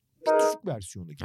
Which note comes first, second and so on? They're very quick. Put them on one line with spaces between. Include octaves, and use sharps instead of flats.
B4 A#4 D#4 G#4